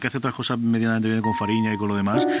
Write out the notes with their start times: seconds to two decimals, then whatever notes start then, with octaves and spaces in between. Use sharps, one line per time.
1.24 A#5
2.14 D4 D#4 F4 F#4 F#5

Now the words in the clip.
que hace otras cosas medianamente bien con Fariña y con lo demás,